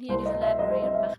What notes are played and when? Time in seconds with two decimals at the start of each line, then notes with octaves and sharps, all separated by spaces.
0.09 C2 C5
0.26 D#5
0.34 B2
0.42 E5
0.59 F#3 D#5
0.71 C5
0.82 C4 D#5
0.95 E5